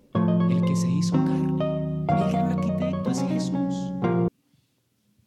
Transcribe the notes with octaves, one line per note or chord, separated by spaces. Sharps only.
A2 F3 A3 C#5
D#5
C#5
C#5
C5
D#2 D#3 F#3 C4
D#5
F#2 D#3 F#3 A#3 F5
D#5
F5
C#5
D#5
D#5
C#5
C#2 C3 F#3 C4 C5
C#4
D#4
C#4
C2 A#2 F3 A#3